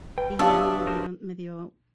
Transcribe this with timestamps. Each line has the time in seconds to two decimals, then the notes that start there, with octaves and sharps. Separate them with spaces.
0.18 B4 G5
0.39 D4 G4 C#5 E5 F5 A5 D#6 E6
0.87 F#4 A#4 C5